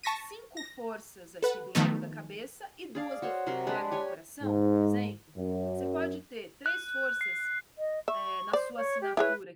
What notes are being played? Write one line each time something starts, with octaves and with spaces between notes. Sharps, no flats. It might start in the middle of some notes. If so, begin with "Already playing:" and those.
A5 C#6 A#6 B6 D#7
A#6
A4 B4 F#5
D#3 F3 F#3 A3 B3 D#4
G#4 D5 F5
F#4 C5 C#5
C3 F#3 A#4 C6
G#3 D4 G4 B4
G4 C#5 G#5
G#2
F#2
F#6
C7
D#5
E5 C#6
C5 D5
C#5
G4
E4 G#4 B4 C#5